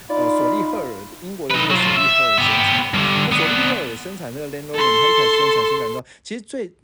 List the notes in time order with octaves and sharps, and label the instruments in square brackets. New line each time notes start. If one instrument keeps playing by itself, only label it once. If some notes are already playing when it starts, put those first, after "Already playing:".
[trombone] D#4 [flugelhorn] F4 [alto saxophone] D5 [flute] B5
[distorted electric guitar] D#4 B4
F#3 F4
E5
B3 G4
G2 D3
B3 D4
[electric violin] A4 C6